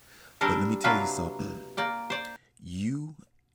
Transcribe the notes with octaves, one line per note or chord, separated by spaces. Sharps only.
G3 C4 D4 A4 A#4
C3 F#3 A#3 D4 F4 B4
A#3 D5 G5
C5 D5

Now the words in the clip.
But let me tell you something. you